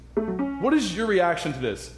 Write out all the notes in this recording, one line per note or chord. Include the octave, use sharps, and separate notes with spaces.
A3
F#3
C#4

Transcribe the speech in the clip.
What is your reaction to this?